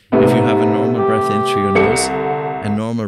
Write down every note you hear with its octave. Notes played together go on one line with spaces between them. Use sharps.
G#2 C3 A3 B3
G4
C2 A4 C#7
D3